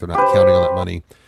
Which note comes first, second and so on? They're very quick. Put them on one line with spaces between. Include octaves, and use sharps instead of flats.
G4 B4 C5